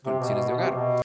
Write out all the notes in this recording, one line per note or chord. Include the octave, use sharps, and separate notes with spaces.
C3
B2
B2
B2
C3
B2